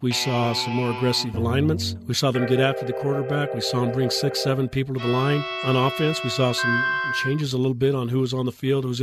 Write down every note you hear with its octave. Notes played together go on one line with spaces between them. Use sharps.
B2
F#2 A#3
G4 A#4 C5 D#5 E5 G5
F#4 E5
C6 G6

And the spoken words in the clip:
We saw some more aggressive alignments. We saw them get after the quarterback. We saw them bring six, seven people to the line on offense. We saw some changes a little bit on who was on the field, who was